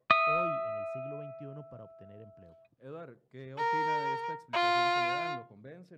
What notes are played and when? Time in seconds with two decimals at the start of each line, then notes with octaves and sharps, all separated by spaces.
0.11 E5 D#6
3.58 A#4
4.54 F4